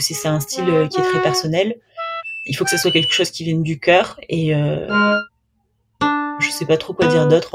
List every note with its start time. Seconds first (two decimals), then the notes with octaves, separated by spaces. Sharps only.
0.11 G#4
0.53 C4
0.92 F#4
1.97 E5
2.24 E7
2.63 G5
2.86 F#7
4.90 G#3 F6
6.01 D4
7.02 B3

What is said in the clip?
si c'est un style qui est très personnel. Il faut que ce soit quelque chose qui vienne du cœur et je sais pas trop quoi dire d'autre